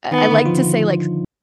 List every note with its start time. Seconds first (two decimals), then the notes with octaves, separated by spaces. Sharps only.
0.12 D#3 B3 D#4
0.29 D3 D4
0.46 F3 F4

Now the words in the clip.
i like to say like